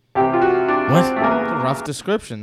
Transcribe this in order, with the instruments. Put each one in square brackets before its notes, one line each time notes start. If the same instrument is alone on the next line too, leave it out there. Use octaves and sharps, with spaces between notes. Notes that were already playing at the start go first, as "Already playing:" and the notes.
[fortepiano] C2 C3 E3 G4
F4
F#4
D4
C4
A3
E2 C#3 E3 A#3
B3